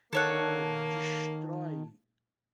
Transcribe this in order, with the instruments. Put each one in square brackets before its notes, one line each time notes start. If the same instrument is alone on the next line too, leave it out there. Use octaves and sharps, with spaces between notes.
[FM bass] D#3 [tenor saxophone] A#3 [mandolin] A4 C#5 F#5